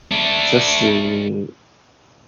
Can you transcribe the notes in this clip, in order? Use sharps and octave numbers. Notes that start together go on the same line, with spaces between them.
A3 D4